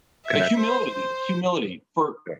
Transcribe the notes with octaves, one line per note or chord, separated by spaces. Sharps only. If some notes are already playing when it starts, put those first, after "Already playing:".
E5
C5
C5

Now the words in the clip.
humility, humility for yeah.